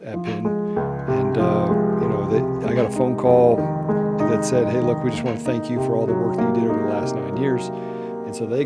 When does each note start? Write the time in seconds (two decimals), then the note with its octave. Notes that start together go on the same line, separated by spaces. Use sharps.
0.14 F3
0.45 G#3
0.76 C#2
1.08 C3
1.39 F3
1.70 G#3
2.01 C#2
2.32 C3
2.64 G#3
2.95 D#4
3.26 F2
3.58 D#3
3.89 G#3
4.20 D#4
4.51 F2
4.82 D#3
5.13 A#3
5.46 D#4
5.76 C3
6.08 F#3
6.38 A#3
6.69 D#4
7.01 C3
7.33 F#3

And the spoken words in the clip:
at Pin. And, uh, you know, they, I got a phone call that said, hey, look, we just want to thank you for all the work that you did over the last nine years. And so they